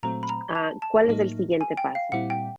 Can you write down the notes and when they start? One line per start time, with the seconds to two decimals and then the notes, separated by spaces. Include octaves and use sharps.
0.03 A#2 F#3 A3 C4 A#5
0.23 B5
0.29 A#5
0.55 A5
0.82 A5
1.08 A2 F#3 A#3 D#4
1.61 G#5
1.77 G5
1.95 F5
2.12 A#2 G3 C4 E4 F#5
2.30 G5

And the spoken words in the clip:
ah, ¿cuál es el siguiente paso?